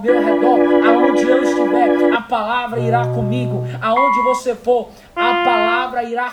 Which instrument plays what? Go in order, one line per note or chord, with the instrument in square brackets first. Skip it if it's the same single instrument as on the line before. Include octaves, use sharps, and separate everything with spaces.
[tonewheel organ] D4 F4 B4 D5 G#5 B5
[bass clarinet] B2
[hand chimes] B5 C#6 C7
[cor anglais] F4